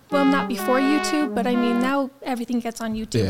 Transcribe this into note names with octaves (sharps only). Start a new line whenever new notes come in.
F#3 G#4
F#3
G3
G#3 F#4
G#3
G3
G3
G#3 F4
G3